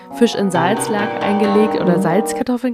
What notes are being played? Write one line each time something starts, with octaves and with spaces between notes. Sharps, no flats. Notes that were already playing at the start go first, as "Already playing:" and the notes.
Already playing: F#3 B3
C#3
B3
C3 D#3
B2 D4
A#2 G3
A2 G3
G2 D#3
D4
A#3
G3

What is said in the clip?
Fisch in Salzlack eingelegt oder mhm. Salzkartoffeln